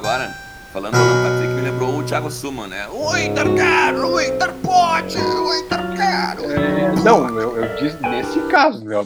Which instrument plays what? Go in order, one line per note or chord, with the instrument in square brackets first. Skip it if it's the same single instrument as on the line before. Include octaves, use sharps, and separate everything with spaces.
[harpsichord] G5
B2 F#3 A#4 G#5 B5
[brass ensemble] C#2 G#2
[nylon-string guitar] F#4
[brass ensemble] B1 C4
F#1
[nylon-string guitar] D#4 F#4 B4
[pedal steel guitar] F#3 F4 F5
D#3 E3 F#3 E4 E5
D6
A4 A#4 D5 E5
F#4 A4 B4 G5 G#5
D4 E4 G4 A#4 B4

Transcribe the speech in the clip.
agora, falando do Alan Patrick, me lembrou o Thiago Suman, né? O Inter quer, o Inter pode, o Inter quer. o Inter É, não, eu, eu disse nesse caso, né?